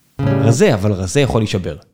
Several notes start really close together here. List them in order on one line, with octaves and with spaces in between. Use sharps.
C#3 A2 C#4 G3